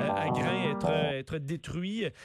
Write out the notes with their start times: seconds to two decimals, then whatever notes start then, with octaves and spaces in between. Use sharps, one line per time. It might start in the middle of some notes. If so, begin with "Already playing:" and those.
Already playing: G3
0.09 G2
0.28 B2
0.46 A#3
0.65 G3
0.84 E2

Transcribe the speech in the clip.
euh, à grains être, être détruits.